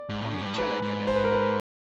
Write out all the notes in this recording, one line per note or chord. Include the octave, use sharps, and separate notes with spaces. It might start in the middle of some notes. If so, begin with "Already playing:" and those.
Already playing: D5
G#2
A2
F#2
G#2
G2
A2
G#2 B4
G#2
C5
B4
A#4
B4